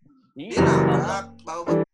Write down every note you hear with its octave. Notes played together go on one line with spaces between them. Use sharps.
F#1 F#2 E3 G3
E3 G3 D4 A4